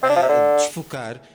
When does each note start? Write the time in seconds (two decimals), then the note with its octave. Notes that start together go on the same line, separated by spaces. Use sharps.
0.03 C4
0.09 D4
0.16 F3
0.22 C3
0.29 D3